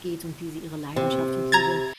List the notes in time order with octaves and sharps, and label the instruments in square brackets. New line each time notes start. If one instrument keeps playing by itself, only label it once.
[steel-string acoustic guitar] C3
[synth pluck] A#5 G#6 A6